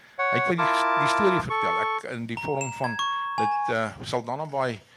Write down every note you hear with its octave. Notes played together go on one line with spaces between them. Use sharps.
C#5 F#5
E4 F4 A#4 A5 D6
A4 C#6
A#5
E7
G#6
C#6
G#5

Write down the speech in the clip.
Hy het my die die storie vertel. Ek in die vorm van dit uh Saldanha Bay,